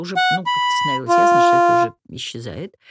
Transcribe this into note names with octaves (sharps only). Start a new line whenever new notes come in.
F#5
B5
F4